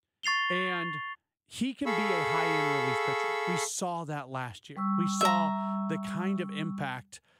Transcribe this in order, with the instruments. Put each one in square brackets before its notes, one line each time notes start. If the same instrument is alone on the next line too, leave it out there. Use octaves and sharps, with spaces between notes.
[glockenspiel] C#6 A6 C7 F7 G7
[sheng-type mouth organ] G#4 A4 F5 B5 C#6 E6
[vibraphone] G3 C#6 E6
[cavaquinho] E5 A#5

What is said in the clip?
And he can be a high end relief pitcher. We saw that last year. We saw the kind of impact